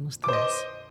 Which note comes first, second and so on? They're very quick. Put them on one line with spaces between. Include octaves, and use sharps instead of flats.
D6 C5 D#5